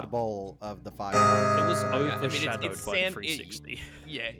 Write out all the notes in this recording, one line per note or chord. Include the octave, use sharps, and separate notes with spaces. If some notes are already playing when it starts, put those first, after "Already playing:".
G#2 C3 G#3 D#4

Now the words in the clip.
oddball of the five consoles. it was and I- I mean, it's- overshadowed it's by sand- the it- 360 Yeah,